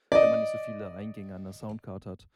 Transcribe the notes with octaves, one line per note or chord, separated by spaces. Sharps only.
D5 D#5